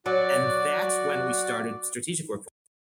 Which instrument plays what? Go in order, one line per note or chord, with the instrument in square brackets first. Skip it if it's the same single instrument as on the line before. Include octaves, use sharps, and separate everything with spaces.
[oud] F#3 [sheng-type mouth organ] F#4 D5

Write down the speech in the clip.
And that's when we started strategic workforce